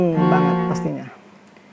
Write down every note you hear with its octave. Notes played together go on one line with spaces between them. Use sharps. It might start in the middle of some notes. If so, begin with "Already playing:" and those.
F3 A#3 F#4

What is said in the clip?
banget pastinya.